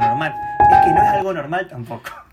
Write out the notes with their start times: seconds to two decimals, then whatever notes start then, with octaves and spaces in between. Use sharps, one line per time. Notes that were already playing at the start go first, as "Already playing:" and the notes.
Already playing: G#5
0.60 G#5
0.72 G5
0.84 G#5
0.96 G#5